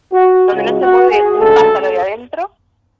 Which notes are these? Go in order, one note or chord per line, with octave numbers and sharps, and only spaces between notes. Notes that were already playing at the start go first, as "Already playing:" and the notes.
F#4
C#2 C#3 G#3
F#4
G#4
D2 C#3 G#3 A4